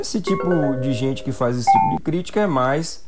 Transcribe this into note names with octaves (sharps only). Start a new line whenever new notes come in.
G4
B4
C5
D#5
G5
A5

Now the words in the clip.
Esse tipo de gente que faz esse tipo de crítica é mais